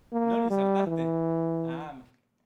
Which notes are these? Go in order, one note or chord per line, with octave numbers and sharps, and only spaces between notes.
A#3
G3
E3